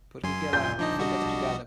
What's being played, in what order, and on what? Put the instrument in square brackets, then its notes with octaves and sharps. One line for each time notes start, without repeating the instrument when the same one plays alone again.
[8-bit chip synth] F#2 G#5 C6 [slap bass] F#3
[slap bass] D#1 D2 C#3 [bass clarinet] A#2 [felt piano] G6
[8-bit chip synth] F3 D#4 D#5 [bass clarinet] D4
[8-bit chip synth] G3 F#4 D#5
[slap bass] B1 F3